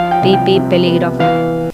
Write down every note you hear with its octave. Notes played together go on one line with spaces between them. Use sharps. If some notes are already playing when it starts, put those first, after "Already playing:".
Already playing: F3 F5
G5
C2
G5
C3
B3
E3 F5